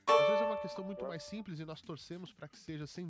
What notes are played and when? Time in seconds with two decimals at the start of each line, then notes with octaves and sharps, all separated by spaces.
0.08 A4 D5 A5 C#6